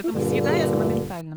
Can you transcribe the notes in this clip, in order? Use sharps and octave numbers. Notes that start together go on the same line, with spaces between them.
G2 A#2 D3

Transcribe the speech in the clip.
это Ну, съедается нет, ну, моментально.